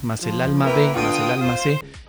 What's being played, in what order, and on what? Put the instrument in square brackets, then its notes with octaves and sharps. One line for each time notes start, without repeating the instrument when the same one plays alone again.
[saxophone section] F3
[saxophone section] A#3 E4 A#4 [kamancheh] B4 G5
[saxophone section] D3 B3 F4 [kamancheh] G5 D#6
[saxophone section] F4 [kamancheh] C5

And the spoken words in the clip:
más el alma B más el alma C,